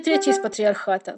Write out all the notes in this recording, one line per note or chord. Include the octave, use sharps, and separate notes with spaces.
G4
G4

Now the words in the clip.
трети из патриархата.